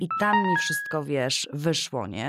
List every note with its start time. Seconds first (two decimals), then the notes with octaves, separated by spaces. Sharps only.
0.11 E6
0.22 G#5
0.33 A#5
0.44 A#5
0.56 G#6